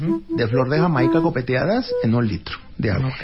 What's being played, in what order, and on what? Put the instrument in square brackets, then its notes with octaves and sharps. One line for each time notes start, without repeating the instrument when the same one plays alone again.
[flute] E4
E4
B4
F#4
E4
B4